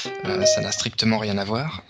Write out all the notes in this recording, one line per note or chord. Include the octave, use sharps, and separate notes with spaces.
G4
F#3
D#5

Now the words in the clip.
ça n'a strictement rien à voir.